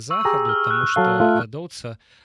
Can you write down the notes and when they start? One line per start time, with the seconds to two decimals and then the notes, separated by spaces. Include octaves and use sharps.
0.10 C#6 E6
0.25 G4 G#4 A#5
0.46 E6 F6
0.71 F#6
0.96 F#3 A4 F5
1.20 A3 F4